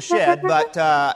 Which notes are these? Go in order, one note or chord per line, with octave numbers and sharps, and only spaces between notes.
F4
F4
F#4
A#4